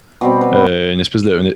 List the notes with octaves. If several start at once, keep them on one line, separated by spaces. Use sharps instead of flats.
B2 G3 C4 G4
B4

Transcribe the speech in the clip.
une espèce de.